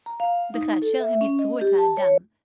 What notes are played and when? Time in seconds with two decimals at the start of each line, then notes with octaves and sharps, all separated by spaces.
0.06 A#5
0.20 F5
0.54 D#4
0.82 A4
1.00 E5
1.21 C#4
1.39 D#5
1.61 G4
1.78 A5
1.97 C#5